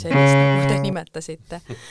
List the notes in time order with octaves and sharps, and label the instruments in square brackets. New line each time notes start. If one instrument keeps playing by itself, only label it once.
[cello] C#3